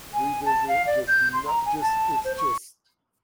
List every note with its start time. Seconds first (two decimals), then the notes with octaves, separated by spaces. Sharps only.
0.14 G#5
0.45 A5
0.68 F5
0.87 D5
1.08 G6
1.33 C6
1.47 A#5
1.66 G#5
1.81 A5
2.25 C5
2.38 C#6